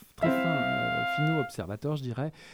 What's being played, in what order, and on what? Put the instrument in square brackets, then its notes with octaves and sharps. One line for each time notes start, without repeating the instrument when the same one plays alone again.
[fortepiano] C4 E4 E5 [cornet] F5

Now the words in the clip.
très fin, finaux observateur, je dirais,